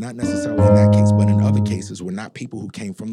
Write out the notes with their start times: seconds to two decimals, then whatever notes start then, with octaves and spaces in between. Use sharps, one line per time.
0.22 D4
0.58 G#2